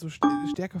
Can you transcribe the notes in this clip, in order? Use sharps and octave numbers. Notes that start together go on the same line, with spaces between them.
D4 D6